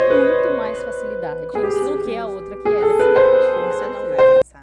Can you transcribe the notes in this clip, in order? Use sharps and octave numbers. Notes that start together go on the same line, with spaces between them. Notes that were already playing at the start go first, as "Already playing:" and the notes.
Already playing: C5 C#5 D#5
B4
G#4
G4
G#4
A4
B4
C5
C5